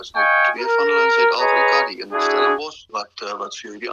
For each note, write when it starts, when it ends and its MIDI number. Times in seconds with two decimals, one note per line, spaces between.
0.15 0.49 75
0.15 0.49 77
0.15 0.49 79
0.15 0.49 80
0.15 0.49 85
0.60 1.31 70
1.39 1.84 68
1.39 1.84 71
1.39 1.84 73
1.39 1.84 75
1.39 1.84 82
2.13 2.54 62
2.13 2.54 64
2.13 2.54 66
2.13 2.54 68